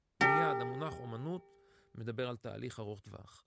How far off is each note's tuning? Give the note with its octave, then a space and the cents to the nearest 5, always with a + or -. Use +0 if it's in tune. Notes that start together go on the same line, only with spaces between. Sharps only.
G4 +20 A#4 -35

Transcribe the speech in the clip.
מיד, המונח אומנות מדבר על תהליך ארוך טווח.